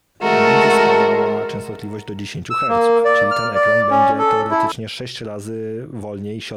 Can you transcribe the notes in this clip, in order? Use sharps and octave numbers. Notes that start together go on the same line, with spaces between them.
G#3 A3 F#4 A#4 A5
E6
A#3
D5
F6
D5
C#4
A4
E4